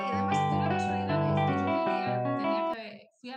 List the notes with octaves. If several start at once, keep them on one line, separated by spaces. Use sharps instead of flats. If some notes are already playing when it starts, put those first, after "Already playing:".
Already playing: G3 C#5
G2
D3 G4
G2
E4
G3 F#4
G2
D3 E4
G2
G4
C#4 F#4
E4
G3 F#4
B2
C#4
E4